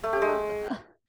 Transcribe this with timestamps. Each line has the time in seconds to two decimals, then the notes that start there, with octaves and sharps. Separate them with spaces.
0.04 A3
0.13 G4
0.22 G#3